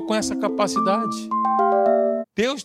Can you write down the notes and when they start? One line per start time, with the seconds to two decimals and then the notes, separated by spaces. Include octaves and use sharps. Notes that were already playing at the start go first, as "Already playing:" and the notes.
Already playing: E4
0.21 C4
0.49 A4
0.76 A3 D6
1.03 E4
1.31 A3 C6
1.45 G5
1.59 G4 F5
1.72 D5
1.86 A#3 E5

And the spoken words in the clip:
com essa capacidade. Deus